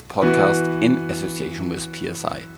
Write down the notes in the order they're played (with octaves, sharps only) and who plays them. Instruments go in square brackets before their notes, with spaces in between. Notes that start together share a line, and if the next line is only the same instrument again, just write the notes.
[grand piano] E3 B3 F#4 B4